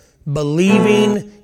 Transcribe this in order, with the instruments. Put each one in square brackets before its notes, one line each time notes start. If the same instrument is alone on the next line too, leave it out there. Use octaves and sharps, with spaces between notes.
[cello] B2 [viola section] A3 B4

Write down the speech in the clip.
believing